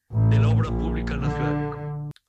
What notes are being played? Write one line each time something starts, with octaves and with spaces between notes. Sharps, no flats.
A1
A#1
D3